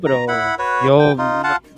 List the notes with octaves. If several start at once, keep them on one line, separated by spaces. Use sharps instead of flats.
A#5
E4 F#5 B5
F#4 B4 C#5
G5
D#4 F4
F4 F5 F#5 A5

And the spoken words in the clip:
Pero yo,